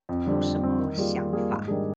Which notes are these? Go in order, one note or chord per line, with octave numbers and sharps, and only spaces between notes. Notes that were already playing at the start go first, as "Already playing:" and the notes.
F2
D3 G3 C4
F2
D3 G3 C4
D#3
G3 A#3 F4 G#4
D#3
G3 A#3 F4 G#4
G#2
D#3 G3 D4 G#4